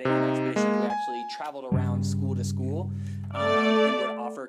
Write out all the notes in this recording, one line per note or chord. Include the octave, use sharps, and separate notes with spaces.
C3 D#4
G#3 A#3
G#5
G2 C#3 G3
A3 D5